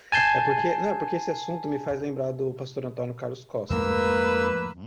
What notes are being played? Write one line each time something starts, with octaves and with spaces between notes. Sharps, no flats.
G#5 A5 G6 C7
F2 G#2 A3 A#3 B4 E6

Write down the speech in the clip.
É porque, não, porque esse assunto me faz lembrar do pastor Antônio Carlos Costa. Uhum.